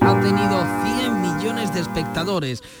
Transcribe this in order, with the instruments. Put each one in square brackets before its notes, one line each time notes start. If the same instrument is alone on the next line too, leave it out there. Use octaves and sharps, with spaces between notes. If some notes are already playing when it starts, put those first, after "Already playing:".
[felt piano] G2 A#2 A#3 D4 G4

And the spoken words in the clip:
Ha tenido 100 millones de espectadores.